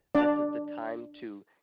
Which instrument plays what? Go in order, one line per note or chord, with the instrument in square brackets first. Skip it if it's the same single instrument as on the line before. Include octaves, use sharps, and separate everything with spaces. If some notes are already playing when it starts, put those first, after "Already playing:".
[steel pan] D4 D5